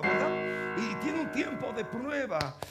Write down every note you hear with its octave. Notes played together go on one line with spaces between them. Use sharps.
G#1 F#4 C7